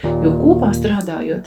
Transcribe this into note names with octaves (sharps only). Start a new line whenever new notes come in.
D#2 A#2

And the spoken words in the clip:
jo kopā strādājot